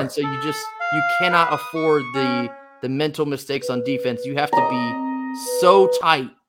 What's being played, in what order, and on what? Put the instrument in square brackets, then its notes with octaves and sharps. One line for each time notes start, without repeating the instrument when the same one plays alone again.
[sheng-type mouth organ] A4
F5
B4
D#6
C#6
C#4
[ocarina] B4
[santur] D#5 A#5
[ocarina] C4
B4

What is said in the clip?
And so you just you cannot afford the the mental mistakes on defense. You have to be so tight